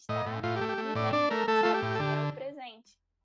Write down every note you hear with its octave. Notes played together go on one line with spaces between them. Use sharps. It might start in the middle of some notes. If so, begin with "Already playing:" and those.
A2 D#5
A2
A2 F4
G4
A3
G4
A3
A2 D5
D4 D5
A3 A#4
A3 A4
A3 F4
G4
A2
A4
D3 G4